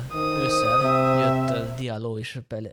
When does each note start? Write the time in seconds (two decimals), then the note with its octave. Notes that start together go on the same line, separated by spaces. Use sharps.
0.13 D#3 C5 D#6
0.83 C3 E5